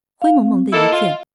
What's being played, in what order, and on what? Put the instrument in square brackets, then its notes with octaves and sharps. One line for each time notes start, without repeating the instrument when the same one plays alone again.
[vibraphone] F5
C4
[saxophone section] A#3 E4 A4 [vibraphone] D#5
[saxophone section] F4